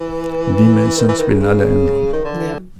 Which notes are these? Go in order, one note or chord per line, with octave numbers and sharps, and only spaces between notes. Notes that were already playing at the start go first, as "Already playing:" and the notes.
Already playing: E3
D#3
E3
D#3
C#3
C#3
D#3
D3